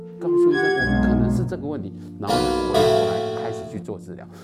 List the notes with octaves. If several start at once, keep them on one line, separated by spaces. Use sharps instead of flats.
F4
G4 F#5 G#6
B1 G#3
B1 F#3 A#3 F4 B4
A2 C#3 A3 F4 F#4 E5